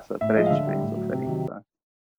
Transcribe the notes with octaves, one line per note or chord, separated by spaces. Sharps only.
A2 E5
F3 G#3 D#5
F5
D3 E5
G3
A2
F#3
C3
D#3 F#3